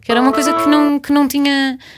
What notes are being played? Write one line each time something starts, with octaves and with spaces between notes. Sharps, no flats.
A3 D#5
E5
E4
C#5